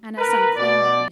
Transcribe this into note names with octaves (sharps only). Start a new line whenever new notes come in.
A#4 B4
B2 D5